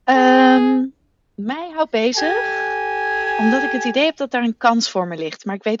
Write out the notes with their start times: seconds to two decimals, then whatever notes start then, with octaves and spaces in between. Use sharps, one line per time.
0.16 G#4
2.16 G4 A4 G#5